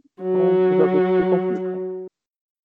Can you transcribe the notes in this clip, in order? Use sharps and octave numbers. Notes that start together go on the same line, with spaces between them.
F#3